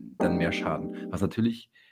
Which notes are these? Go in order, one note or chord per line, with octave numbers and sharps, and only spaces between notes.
F#3 A3 B3 D4 D#4 G4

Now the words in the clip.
dann mehr Schaden. Was natürlich,